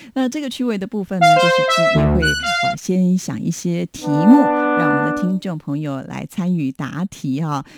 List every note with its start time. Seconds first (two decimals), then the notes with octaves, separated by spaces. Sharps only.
1.21 F5
1.36 C5
1.68 E5
1.95 D2
2.22 F#6
2.42 F5
4.03 B3 D4